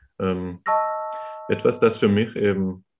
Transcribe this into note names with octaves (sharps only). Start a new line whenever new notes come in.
D#5 A5 C#6 E6 F6 A#6